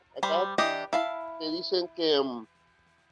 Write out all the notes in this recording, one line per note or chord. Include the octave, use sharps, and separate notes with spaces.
G3 C5 B5
E3 D4 G4 D#5
E4 F5 A5